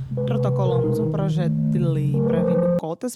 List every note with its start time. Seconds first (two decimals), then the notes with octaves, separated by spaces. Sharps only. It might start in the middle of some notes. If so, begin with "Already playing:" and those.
Already playing: C3
0.11 G#3
0.17 B4
0.29 C3
0.48 E3
0.65 B2 A#4
0.84 D#4
1.03 D#3
1.22 D#3
1.39 A3
1.58 A3
1.76 C#3
1.95 F#3
2.14 A3 A#4
2.26 B4
2.33 F3 C5
2.51 F3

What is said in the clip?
protocolamos um projeto de lei prevendo cotas